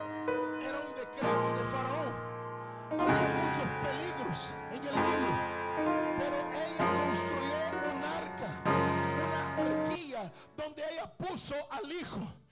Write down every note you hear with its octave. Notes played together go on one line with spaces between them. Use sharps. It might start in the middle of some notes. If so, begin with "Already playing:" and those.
Already playing: G#2 D#5
B4
A#2 F3 G#3
D#4
F4
F2 C#3 G#3 F#4
F2 F3 G#3
D#4
F4
F#2 F3 G#3
F#4
F#2 C#3 F3 G#3
D#4